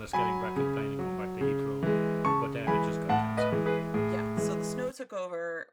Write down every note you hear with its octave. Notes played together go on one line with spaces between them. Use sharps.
F#3 G#5 B5
C#3
F#3
C#3
E3 G#3
C#3 A5 C#6
E3 G#3 G#5 B5
A2 F#5 A5
B4 D#5
E3 G#3
G#4 B4
A2 G#4
E3 G#3